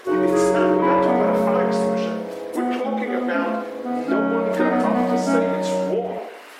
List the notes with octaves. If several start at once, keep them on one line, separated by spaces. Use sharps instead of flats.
F#2 C#3 F#3 D#4 F#4
E4 G#4
D#4 F#4
C#4 E4
B3
A3
A3
G#2 E3
B3
A3
B3
B3
A3 C#4
A3
B3
F#2 D#3 F#3 A3 C#4
B3 D#4
B3
A3
B3
B3
A3 C#4